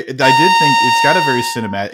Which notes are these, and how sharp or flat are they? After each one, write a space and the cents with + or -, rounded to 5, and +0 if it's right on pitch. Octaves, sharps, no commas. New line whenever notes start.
A#5 -15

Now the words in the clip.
I did think it's got a very cinematic.